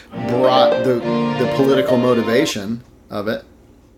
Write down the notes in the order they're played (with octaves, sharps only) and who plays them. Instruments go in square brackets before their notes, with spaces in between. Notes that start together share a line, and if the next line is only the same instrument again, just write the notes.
[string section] C3 F3 A#3 D4 G4
[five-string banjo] D#5
D5
C5
[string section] D3 F3 A#3 F4 A#4
[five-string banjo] D5
C5
D5
[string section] C4 F4 A#4 [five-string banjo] D#5
[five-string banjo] D5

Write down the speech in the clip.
brought the the political motivation of it.